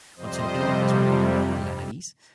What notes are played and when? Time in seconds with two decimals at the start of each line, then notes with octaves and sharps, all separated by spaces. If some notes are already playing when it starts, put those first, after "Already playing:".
0.16 F2 C3 G3 C5 D#5